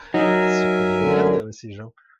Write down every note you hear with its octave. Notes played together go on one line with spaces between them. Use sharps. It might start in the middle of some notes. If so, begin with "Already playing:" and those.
F#3 D#4 A#4 E5 G#5
F#2 D3